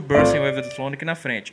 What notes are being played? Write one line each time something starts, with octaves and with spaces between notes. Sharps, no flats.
A2 A3 C4 F4 D5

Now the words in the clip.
Burson e o Everett Sloan aqui na frente.